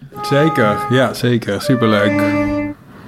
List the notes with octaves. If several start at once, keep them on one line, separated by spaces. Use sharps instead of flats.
G#4
D5
G#2 D4